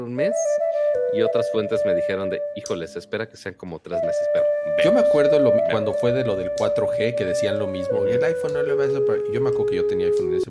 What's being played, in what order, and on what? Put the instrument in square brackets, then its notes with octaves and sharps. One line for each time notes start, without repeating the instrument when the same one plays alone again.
[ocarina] D5
E5
D5
E5
D5
B4
E5
D5
D5
E5
D5
E5
D5
C#5
D5
D5
C#5
B4
G#4
F#4